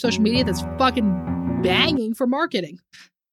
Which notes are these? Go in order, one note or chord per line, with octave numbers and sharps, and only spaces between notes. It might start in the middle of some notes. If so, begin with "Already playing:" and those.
F#2
E2
F2
A#2
B2